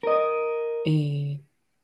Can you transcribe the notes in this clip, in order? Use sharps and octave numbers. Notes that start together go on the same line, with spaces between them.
A#4 D#5